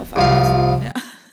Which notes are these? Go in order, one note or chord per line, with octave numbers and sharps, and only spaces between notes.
C2 F3 F5